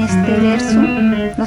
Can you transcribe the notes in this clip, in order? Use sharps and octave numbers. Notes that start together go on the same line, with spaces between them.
F#3
G#3
A3
B3
A3
B3
A3
G#3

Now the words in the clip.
este verso lo